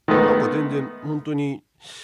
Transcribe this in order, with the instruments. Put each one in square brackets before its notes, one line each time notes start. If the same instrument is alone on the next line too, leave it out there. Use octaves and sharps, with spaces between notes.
[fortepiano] D#3 G#3 A3 B3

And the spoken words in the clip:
なんか全然本当に